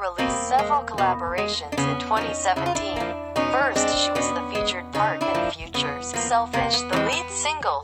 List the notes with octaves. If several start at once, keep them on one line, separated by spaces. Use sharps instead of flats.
B2 A#3 C4
G#3
B2
G#3
D4
C#3 B3 C#4
F3 A#3 C#4 D#4
C#3 E4
F4
D4 E4
F3 A#3
B2 C#4 D#4
G#3 C4 D4
B2 B3 C#4
G#3
C#3 C#4 D#4
D4 E4
F3 A#3
C#3 B3
F3 A#3
C3 A#3
B3
E3 G#3 A#3 C4
B3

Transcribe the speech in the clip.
released several collaborations in 2017. First, she was the featured part in Future's Selfish, the lead single